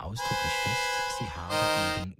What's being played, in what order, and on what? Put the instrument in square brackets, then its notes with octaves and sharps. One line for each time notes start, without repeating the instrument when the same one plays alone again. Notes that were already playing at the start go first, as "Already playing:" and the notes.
[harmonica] B4 C5 G#5
D#3 C5 D#5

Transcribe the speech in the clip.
ausdrücklich fest, sie habe eben